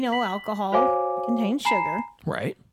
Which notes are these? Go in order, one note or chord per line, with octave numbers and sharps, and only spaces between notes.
B6 F#7
F#4 C5 C#5 F5 G#5 D6
G#5 A#5 B5 C7 E7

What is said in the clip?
know alcohol contains sugar. right.